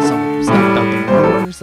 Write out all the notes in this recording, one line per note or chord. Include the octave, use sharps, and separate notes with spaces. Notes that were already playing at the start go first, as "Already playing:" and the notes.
Already playing: D3 A3 A4
A2 G3
A2 G3 C5
A4